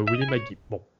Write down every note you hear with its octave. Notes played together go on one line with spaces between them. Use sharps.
E5
D#5
G#5
E4
C#5